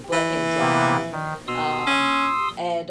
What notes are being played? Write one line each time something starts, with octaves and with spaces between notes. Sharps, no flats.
E3
C3 A#3 B3
D#3
B2 C6 D#6 E6
C#4